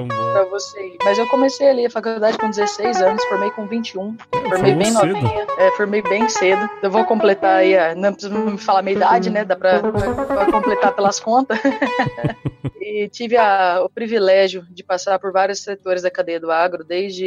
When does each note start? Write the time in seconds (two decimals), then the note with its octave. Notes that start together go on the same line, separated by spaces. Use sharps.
0.10 C#5
1.00 B4
2.39 A4
2.61 G#4
2.84 F#4
2.95 F#4
3.06 A4
3.18 B4
4.33 B4
4.45 A4
4.55 F#4
4.68 F#4
4.83 E4
4.99 F#4
5.14 G#4
5.25 A4
5.36 G#4
5.48 C#5
5.59 B4
6.05 B4
6.21 A4
6.35 G#4
6.51 G#4
6.97 F#4
7.19 E4
7.42 E4
8.34 A3
8.95 G#3
9.11 F#3
9.72 G#3
9.83 A3
9.94 G#3
10.06 B3
10.18 C#4
10.30 C#4
10.40 G#4
10.53 C#5
10.63 B4
11.54 A4
11.71 A4
11.86 B4
13.38 B4